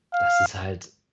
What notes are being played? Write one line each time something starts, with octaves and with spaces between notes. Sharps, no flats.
F5